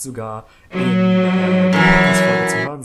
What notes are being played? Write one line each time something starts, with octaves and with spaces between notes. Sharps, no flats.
F#3
F#2 E3